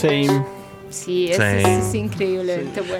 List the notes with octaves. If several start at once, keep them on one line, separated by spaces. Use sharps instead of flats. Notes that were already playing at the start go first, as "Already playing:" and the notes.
G#3
G3
F#3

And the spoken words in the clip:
Same. Sí, es, es increíblemente bueno.